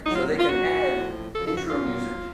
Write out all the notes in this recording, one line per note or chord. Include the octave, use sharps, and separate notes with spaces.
A2 F#3 D#4
F4
F4
A#2 F#3 F#4
A2 F3
F#2 C#3 F3 A4
A4
F#4
F4
A#2 F#3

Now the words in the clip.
So they can add intro music,